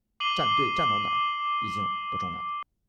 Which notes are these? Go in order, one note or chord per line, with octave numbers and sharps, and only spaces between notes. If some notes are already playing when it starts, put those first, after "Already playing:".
D6 C7 D#7 F#7 G7